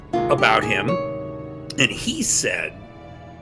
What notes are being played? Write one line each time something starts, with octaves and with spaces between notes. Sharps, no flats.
C3 D#3 G#3 F4
G4
G#4
C#5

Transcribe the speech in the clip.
about him, and he said